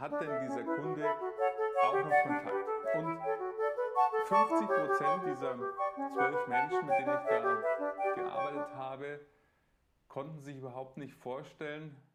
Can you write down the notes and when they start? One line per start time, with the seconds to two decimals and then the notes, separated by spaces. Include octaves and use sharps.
0.09 D4
0.26 A4 E5
0.45 C#4
0.63 E4 B4
0.82 F#4
1.00 A4 E5 B5
1.18 F#4
1.37 A4 C#5 F#5
1.56 A4
1.74 C#5 F#5 C#6
1.92 G4
2.10 D5 F#5
2.28 D4
2.46 G4 B4
2.65 A4
2.84 C#5 E5
3.02 E4
3.20 A4 C#5 G5
3.39 F#4
3.57 A4 D5
3.75 B4
3.94 F#5 A5 C#6
4.12 A4
4.30 D5 A5 C#6
4.48 E4
4.67 G4 C#5
4.86 G4
5.04 C#5 G5 C#6
5.22 F#4
5.41 B4 E5
5.59 G4
5.77 D5 G5 C#6
5.95 C#4
6.14 G4 B4 F#5
6.32 B4
6.50 F#5 A5
6.69 F#4
6.87 C#5 G5
7.06 D4
7.24 A4 C#5 E5
7.42 G4
7.61 B4 E5
7.79 D4
7.98 G4 D5 G5
8.16 F#4
8.34 C#5 G5 C#6
8.53 D4